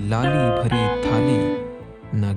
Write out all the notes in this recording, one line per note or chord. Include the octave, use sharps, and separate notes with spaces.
F4 C5 D#5
B3 F#5 G#5 C6
D4